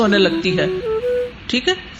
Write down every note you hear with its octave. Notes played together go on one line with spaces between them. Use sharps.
F#4
E4
D#4
E4
F#4
B4
A4
B4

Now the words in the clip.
ہونے لگتی ہے، ٹھیک ہے؟